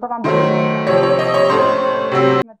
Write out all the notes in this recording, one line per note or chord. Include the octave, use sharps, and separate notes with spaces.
D#3 F#3 A3 C5
C3 F3 C4 C#5
C#5
D#5
C#5
A2 A3 C#4 C5
C3 F#3 C4